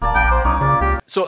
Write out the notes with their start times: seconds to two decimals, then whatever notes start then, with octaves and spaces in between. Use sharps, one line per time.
0.02 D#1 A#3 D5 A5
0.15 A#1 A#3 G5
0.31 C5
0.45 C2 C#4 D#4
0.61 A#2 C#3 D5
0.81 C#2 G4